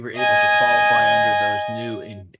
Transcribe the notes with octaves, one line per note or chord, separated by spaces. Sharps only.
D#5 G#5